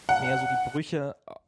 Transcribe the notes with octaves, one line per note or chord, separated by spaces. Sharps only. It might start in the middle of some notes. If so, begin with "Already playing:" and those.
F#5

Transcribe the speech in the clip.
mehr so die Brüche,